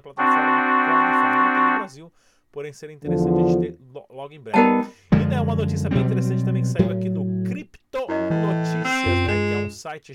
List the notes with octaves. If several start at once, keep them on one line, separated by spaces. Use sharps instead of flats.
C4 D4 F#4
E2 D3 F3
G3 B3 D#4 A#4 F#5 A5
F#2 D3 F3 G#3
B2 F#3 G3 C4
A2 F#3
F#2 E4 D#5
A2 E3
C4 E6
F#2 F4
G2 G#3